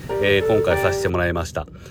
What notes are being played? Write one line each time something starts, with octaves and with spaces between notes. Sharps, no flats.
G4 A#4 D5
A4
G4 A#4 D5